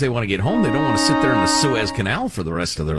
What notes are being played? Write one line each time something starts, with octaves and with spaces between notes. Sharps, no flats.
C#4 D#4 A#5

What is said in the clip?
They want to get home. They don't want to sit there in the Suez Canal for the rest of their